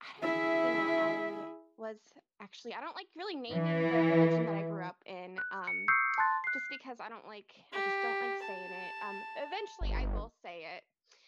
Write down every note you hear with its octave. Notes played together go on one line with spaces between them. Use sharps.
E4 G#4 E5
E3
F#6
C#7
C#6 D#6 E6 G6 C7 C#7
A5 C6 F#6 A6
F#6 C7
G4
A5
G1